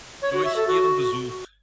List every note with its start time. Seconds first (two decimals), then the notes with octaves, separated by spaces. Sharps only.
0.22 C#5
0.33 F#4
0.45 E5
0.56 A4
0.67 F#4